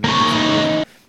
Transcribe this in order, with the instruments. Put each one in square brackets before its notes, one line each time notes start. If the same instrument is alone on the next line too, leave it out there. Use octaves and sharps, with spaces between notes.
[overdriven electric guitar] D#2 C#3 [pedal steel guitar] A#3 C#6
[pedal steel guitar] E3 D#4